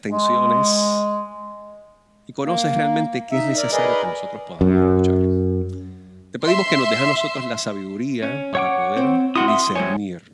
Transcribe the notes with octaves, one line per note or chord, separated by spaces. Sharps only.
G#3
A#3
D#4 E5
A#4 D5
G#4 A#4 B4 D5 D#5
F#2
E5 C6
C#4
C#5 F#5 D6
C4 C5
E4 F#4 F#5 C6 D#6
E5
G3 C5 C#5 G#5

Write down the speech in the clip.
tensiones y conoces realmente qué es necesario que nosotros podamos escuchar. Te pedimos que nos deje a nosotros la sabiduría para poder discernir